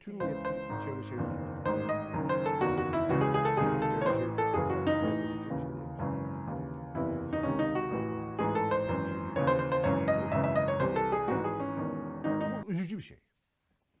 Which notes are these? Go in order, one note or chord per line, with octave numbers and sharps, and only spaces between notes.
C#2 C#3 E3 C5
C5
G#1 G#2 D#3
F#1 E2 D#3
A1 G#2 D#3 C5
D#5
F#1 F#2 D#3
C5
A4
F#1 E2 D#3 F#4
F#4
E4
C#2 C#3 E3 F#4
G#4
G#4
A4
C#2 C3 D#3 G#4
A4
C#5
A1 A2 E3 C5
A4
F#1 F#2 E3 G#4
F#4
D#4
A1 A2 E3
D#2 C#3 E3
G#1 F#2 C#3 E3
D#2 C#3 E3
F#1 E2 C3 E3 E4
D#4
C#2 C3 D#3 C#4
D#4
F#4
A1 A2 E3
A1 G#2 E3 G#4
A4
C5
G#1 F#2 E3
D#2 C#3 E3 C#5
C5
C5
C5
G#1 F#2 C#3 E3 C#5
D#5
G#1 F#2 C#3 E3 E5
E5
D#5
C#5
C2 C3 E3 C5
A4
G#4
G#1 G#2 E3 F#4
G#4
C#4
E1 E2 D#3
G#1 G#2 D#3 D#4
D#4